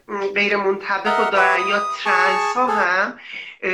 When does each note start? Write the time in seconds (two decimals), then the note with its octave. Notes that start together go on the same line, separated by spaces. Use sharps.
1.06 A#4 D#5 E5 F#5
1.36 G4 B4 E5
1.58 D#6
2.06 G#4 A5 C#6
2.68 G#4 A4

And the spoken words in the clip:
غیر منطبق رو دارن یا ترنس ها هم